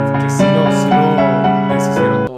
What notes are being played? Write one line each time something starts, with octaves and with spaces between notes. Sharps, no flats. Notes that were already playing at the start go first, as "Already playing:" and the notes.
Already playing: A2 C#3 C#5
C#3
G3 D5
C#3
G3 F#5
C#3 E5
G3 F#5
C#3 C#5
A2 B4